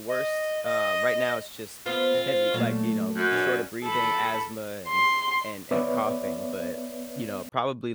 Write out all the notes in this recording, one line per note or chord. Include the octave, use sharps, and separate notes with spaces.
D#5
D#5
B3 F4 C5
C4
A#2 F#3 A3
F#2
C#4 D4 C#5
A4 B5
C6
B3 B4 C#5 D5 E5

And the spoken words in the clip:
worst. Um, right now, it's just heavy, like you know, short of breathing, asthma, and and and coughing. But you know, probably